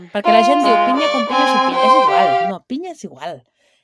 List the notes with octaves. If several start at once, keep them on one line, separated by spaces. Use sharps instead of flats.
F4
G#3 F4
D5 C#6
C4 G#5
C5 G5
G4 F5